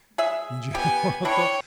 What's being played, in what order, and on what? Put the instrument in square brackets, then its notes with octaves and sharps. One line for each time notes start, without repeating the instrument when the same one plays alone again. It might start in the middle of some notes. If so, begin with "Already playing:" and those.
[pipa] G#4 E5
[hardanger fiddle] B3 G#5 [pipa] G4
[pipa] D4 E4 [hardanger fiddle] C#5 G5